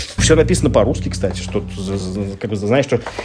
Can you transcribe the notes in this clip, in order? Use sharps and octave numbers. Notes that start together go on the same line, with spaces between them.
A#1 F#2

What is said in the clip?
все написано по-русски, кстати, что, как бы, знаешь, что,